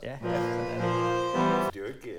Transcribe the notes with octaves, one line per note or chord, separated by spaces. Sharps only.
A#2 F3 A#3 B4
A#2 F3 A#3 C5
E3 G3 B3